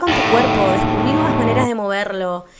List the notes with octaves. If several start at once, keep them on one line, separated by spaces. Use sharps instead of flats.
D#2 A2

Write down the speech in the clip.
con tu cuerpo, descubrí nuevas maneras de moverlo.